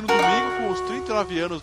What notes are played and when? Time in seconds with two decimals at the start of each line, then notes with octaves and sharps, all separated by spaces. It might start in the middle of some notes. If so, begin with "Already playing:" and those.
0.08 F#4 A#4
0.19 D#4
0.22 F#4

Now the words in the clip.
no domingo com os 39 anos